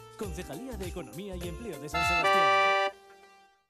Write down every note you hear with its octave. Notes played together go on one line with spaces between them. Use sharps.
F5 A5 E6
G4 D5 B5 D6